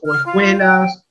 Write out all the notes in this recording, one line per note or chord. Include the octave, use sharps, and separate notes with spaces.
F6
F4
G5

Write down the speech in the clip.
o escuelas